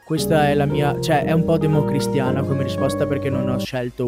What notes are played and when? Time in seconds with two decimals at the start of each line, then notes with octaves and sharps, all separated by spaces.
0.17 D#2 C#3 G3 G#4
0.69 C#2 C3 F3 A#4
1.22 F2 D#3 G3
1.61 G#4
1.73 A#1 A#2 G3 A#4
2.00 A#4
2.25 G1 G2 F3 G#3 C5
2.51 C#5
2.78 G2 D#3 G3 C#5
3.30 A#1 G#2 G3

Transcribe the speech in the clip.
Questa è la mia, cioè è un po' democristiana come risposta perché non ho scelto